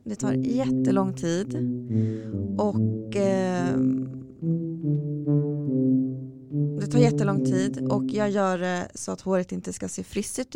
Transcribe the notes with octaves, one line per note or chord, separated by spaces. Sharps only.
C3
C3
B2
A2
G2
A2
B2
C3
E3
D3
D3
C3
D3
D3
C3
C3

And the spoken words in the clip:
Det tar jättelång tid. Och eh, det tar jättelång tid och jag gör det så att håret inte ska se frissigt